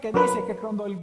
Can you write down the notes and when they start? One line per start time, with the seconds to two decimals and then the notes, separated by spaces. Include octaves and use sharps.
0.14 F#3 A#4 B4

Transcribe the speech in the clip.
que dice que cuando el